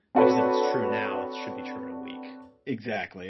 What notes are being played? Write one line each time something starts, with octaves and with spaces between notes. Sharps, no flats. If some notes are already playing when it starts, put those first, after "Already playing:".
C4 D4 F#4 A4 B4 C#5